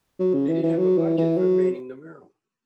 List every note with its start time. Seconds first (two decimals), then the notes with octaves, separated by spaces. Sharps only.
0.19 F#3
0.34 C#3
0.49 E3
0.63 E3
0.78 F#3
0.98 E3
1.18 E3
1.37 F#3